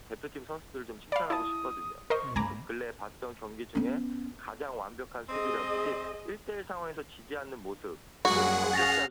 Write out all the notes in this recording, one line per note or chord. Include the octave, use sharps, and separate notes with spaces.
D5 F5 B5
E4 A5 D#6
A#4 C5 D#5 C#6
A#3 B3 G#5 A#5 B5 D6
B3 C#4
C4 G#4 D#5
F#2 G3 A#3 F#4 G#4 F#5
C#4 F5 A6 A#6 F7